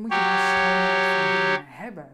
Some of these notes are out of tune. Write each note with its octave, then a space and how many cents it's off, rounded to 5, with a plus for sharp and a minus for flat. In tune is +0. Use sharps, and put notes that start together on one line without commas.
F#3 +0 G4 +0 C#5 +0